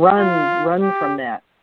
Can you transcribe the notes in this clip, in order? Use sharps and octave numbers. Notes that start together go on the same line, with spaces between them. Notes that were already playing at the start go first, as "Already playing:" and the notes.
F4
G4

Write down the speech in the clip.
Run, run from that.